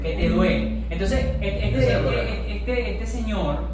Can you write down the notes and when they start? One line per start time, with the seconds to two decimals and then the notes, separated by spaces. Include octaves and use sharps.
0.22 A3
1.06 D2
1.63 A#2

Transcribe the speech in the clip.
que te duele. Entonces, este, el este, problema. este, este, este señor,